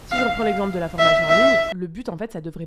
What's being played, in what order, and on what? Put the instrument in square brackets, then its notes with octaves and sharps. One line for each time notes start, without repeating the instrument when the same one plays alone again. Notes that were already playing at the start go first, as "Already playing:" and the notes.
[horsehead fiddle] F5
E5
E5